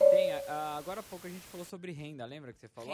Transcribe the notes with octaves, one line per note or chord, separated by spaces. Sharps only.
C#5 D5